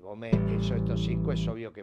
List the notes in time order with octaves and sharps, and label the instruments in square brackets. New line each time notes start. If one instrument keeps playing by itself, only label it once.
[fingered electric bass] A1 A2 E3 G3